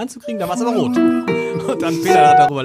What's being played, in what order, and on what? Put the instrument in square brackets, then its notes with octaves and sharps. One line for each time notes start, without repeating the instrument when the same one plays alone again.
[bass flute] D5
B3
[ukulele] E4
[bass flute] G4 [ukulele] A#4
[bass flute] E4
[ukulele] F#4 A#4 [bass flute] A4 [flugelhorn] F#5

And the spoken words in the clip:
anzukriegen. Da war es aber rot. Und dann, Peter, darüber